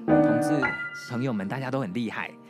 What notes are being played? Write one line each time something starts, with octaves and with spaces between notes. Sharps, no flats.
D#3 B3 D4
F6 B6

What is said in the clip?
同志朋友们大家都很厉害，